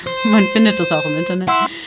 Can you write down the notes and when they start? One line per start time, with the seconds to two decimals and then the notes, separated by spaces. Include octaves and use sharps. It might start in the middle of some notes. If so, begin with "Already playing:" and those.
0.07 C5
1.48 E4 F#5 C6 E6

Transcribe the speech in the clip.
Man findet das auch im Internet.